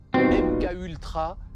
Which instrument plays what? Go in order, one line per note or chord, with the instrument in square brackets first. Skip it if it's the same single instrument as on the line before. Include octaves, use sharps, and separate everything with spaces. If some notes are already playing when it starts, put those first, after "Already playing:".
[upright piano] A#2 G3 B3 D#4 F#4 [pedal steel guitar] C4